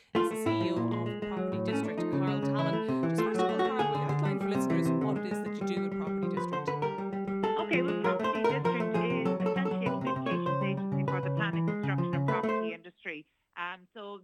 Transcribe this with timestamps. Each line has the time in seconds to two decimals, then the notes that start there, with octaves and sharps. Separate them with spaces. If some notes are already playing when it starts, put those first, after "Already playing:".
0.15 A3 F4
0.31 A3
0.46 A2 E4
0.60 F3
0.76 A#2
0.92 G#3
1.06 G#3
1.22 G#3
1.37 F#3
1.52 A2
1.68 A3
1.73 C#4
1.83 A3 D4
1.98 F3 D#4
2.13 C#3
2.27 G#3
2.42 C#3
2.59 E3 E4
2.73 A3
2.88 C3
3.03 E3
3.18 A3 F4
3.35 F#3 F#4
3.49 A3
3.59 F#4
3.65 A3
3.79 D3 G#4
3.95 D3
4.09 D3
4.25 G3
4.41 G3
4.55 C3
4.70 E3
4.85 C3
5.01 D3
5.16 G#3
5.31 G#3
5.46 G#3
5.61 G3
5.77 G3
5.92 G3
6.07 G3
6.23 F3
6.37 F3 B4
6.53 D3 C5
6.67 D3 B4
6.82 G3 A#4
6.98 G3
7.13 G3
7.28 G3
7.43 G#3 A4
7.59 G#3
7.73 F3
7.88 G#3
8.04 F#3 A#4
8.19 A3 C5
8.35 A3
8.44 A#4
8.49 D3
8.65 F3 A#4
8.80 A3
8.94 F3 G#4
9.10 C3
9.25 F#3 A4
9.40 F#3
9.46 A4
9.56 F#3
9.65 A4
9.71 F#3
9.86 C3 B4
10.01 C3
10.07 C5
10.16 C3
10.26 C#5
10.31 F3
10.46 C#3 C5
10.61 G3
10.77 G3
10.92 C#3
11.08 C#3 B4
11.23 C#3
11.37 E3
11.53 E3
11.68 G#3
11.83 C#3
11.98 F3
12.13 C#3
12.28 A3 B4
12.43 A3
12.49 C5